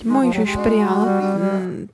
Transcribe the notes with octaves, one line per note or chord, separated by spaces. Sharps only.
G#3 D#4
F3 F4
F#3 G4
G#3 G4
F#4
F4
F#4
G3
G3
G3